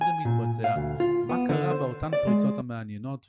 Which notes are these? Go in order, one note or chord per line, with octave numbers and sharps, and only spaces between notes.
G#5
A#2
F5
D2
F4
B3
D3
C5
D5
G#3